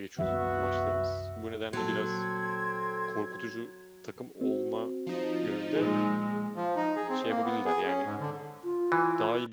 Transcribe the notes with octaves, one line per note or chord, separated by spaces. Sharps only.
C2 F#2 F3 B3 F#4 E5
A#2 F#3 C4 A4 G#6
C4 F#4
F3 D#4
A#2 G#3 G#4
F3
D#4
G#4
C4
A#3
B3
G#4
C#4
G#2
D3
F4
E3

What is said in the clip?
geçiyor maçlarımız. Bu nedenle biraz korkutucu takım olma yönünde şey yapabilirler. Yani daha iyi